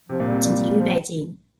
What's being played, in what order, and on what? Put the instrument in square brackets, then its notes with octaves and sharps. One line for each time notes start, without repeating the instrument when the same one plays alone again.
[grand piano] C3 [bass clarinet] F3
[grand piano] A#2
[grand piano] C3 [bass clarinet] G3
[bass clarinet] G3
F3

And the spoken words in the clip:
紧急预备金，